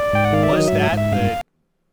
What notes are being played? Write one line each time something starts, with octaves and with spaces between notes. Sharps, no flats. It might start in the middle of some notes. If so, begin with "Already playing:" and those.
Already playing: D5
G#2 G5
F#5
D#3 F5
E5
F#3 D#5
G#2 E5
E5
G#2
E5
G2 F5